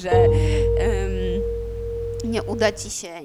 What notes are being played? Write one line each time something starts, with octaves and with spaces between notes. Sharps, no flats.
A1 G2 A#4